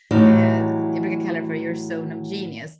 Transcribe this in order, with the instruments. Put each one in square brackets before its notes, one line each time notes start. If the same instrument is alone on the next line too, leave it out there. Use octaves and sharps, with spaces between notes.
[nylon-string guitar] A2 E3 F#3 G3 D#4